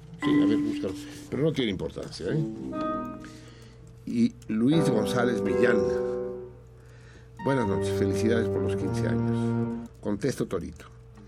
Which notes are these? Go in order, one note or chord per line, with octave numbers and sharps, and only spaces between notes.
D4
A2
C2
E1 D#4
C3 G3 B3
F#4 B4
A#5
G2
A#2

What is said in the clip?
Sí, a ver, búscalo. Pero no tiene importancia, ¿eh? Y Luis González Millán. Buenas noches, felicidades por los 15 años. Contesto Torito.